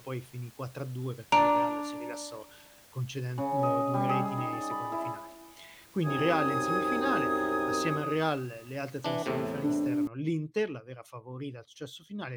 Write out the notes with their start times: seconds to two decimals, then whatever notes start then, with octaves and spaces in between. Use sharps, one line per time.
1.32 D4 A#5 D7 F7
3.38 C#3
3.63 D#5
3.94 G3
4.09 G#4
4.38 D#4
4.53 D5
4.71 B5
4.92 E4
6.05 C2 F#2 C4 D#4 G#5 D#6
9.04 E3 D4
9.26 E2 A2 C3
9.63 D4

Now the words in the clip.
poi finì 4-2 perché il Real si rilassò concedendo due reti nei secondi finali. Quindi Real in semifinale, assieme al Real le altre tre semifinaliste erano l'Inter, la vera favorita al successo finale,